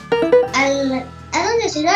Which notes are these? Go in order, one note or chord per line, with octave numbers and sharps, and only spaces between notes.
A#4
E4
B4
G4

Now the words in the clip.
al, ¿a dónde se da?